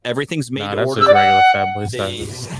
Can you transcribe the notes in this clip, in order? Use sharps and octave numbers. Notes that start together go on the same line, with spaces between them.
E6
D5
F#5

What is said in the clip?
Everything's made Nah, to that's order. just regular fat boy They, sizes.